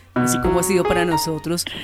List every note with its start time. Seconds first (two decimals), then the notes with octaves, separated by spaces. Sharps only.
0.16 B2
0.44 F#3
0.85 G#4
1.11 A#5